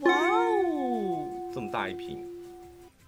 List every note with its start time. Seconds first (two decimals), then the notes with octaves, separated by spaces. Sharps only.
0.06 F4 F#5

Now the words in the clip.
哇哦，这么大一瓶。